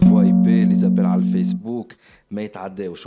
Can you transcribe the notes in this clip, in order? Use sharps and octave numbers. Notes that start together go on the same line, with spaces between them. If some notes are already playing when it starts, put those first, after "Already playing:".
F#3 A#3